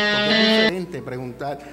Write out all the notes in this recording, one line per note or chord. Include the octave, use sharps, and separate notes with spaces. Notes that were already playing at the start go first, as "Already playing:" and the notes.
Already playing: G#3
A3